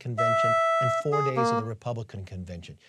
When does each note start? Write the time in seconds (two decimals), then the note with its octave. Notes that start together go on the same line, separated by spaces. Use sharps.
0.18 E5
1.12 G#4
1.36 A#3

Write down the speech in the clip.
convention and four days of the Republican convention.